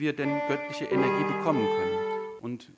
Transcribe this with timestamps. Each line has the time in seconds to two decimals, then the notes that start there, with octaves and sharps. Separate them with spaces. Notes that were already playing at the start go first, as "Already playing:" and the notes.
0.21 D4
0.91 D#3 G3 G#4
1.51 A4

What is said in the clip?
wir denn göttliche Energie bekommen können. Und